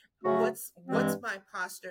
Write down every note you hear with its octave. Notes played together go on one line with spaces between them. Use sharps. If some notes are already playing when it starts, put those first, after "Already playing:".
C#3 F#3 A3 C#4 F#4
G2 E3 G#3 C4